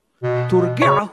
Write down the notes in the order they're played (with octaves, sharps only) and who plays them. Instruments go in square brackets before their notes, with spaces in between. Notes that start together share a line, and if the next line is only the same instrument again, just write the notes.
[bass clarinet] B2
B2
[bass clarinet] C#3 [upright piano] C#5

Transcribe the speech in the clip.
ترجعه